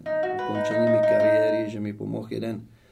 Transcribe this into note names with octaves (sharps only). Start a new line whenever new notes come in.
D#4
F#4
B4
D#4
D#4
D#4
D#4
D#4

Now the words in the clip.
ukončení mi kariéry, že mi pomohl jeden